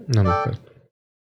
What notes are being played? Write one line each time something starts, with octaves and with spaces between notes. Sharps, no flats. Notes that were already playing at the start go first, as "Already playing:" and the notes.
A4 D5 G5